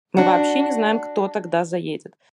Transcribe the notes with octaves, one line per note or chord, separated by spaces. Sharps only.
D4 F#4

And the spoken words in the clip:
Мы вообще не знаем, кто тогда заедет.